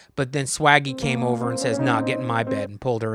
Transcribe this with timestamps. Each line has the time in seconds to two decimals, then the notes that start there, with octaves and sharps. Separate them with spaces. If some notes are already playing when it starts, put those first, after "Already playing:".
0.88 C4
1.02 A#3
1.16 A#3
1.30 A#3
1.43 C4
1.61 C#4
1.73 C#4
1.79 D#4
1.97 C4
2.47 C4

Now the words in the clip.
but then Swaggy came over and says, "Nah, get in my bed," and pulled her